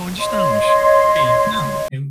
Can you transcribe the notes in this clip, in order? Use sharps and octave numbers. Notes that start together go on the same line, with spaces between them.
C#5 D#5 C6